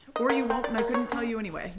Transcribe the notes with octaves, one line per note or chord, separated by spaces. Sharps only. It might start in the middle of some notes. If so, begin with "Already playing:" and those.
D#5
A#3
C4
D5
A#3
C#5
C#4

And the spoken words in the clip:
Or you won't, and I couldn't tell you anyway.